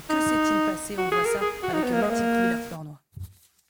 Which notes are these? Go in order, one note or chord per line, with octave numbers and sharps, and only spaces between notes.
D#4
F#4
G#4
A#4
G#4
F#4
D#4
B3
A#3
G#3
A#3